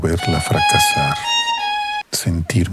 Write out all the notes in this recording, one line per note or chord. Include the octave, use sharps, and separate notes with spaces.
F#5
G#5
A#5
G#5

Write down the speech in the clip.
verla fracasar, sentir